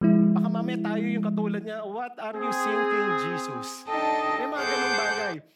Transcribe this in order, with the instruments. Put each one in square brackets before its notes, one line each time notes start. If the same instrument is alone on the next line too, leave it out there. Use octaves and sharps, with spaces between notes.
[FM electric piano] F3 G#3 E4
[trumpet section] C4 G#4
[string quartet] D4 D#4 A4 D#5 G5 A5
G#4 A4 C5 F#5 D6 G6